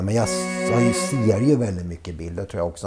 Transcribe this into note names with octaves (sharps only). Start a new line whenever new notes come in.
F#3 B3 F#4 C#5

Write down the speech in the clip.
Men jag ser ju väldigt mycket bilder, tror jag också.